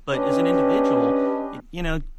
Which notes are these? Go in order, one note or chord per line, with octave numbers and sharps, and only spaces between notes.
C#4 D4 G4 B4 D#5